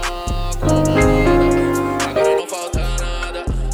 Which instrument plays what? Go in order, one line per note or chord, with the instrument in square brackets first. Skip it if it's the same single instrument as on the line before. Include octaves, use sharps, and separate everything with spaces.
[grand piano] G1 D#4
[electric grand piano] C4 G#4 C7
C#4 F4
[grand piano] G4 A#4 [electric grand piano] D#5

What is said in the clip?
acumulada. Agora não falta nada,